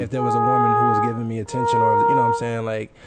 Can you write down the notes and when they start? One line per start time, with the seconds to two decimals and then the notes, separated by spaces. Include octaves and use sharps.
0.16 G#4
1.49 A#4